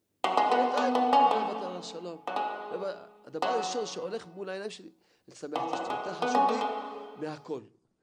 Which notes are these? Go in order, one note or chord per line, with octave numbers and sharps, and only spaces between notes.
F#3
G#3
B3
B3
B3
C#4
A3
F#3
G#3
F#3
E3
F#3
G#3
B3
C#4
A3
G#3